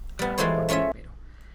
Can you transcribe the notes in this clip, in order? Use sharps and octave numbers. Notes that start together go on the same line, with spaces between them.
G3 B3
E3 G#3 F4 A4 C5 C#5
A3 C#4 F4 C#5 E5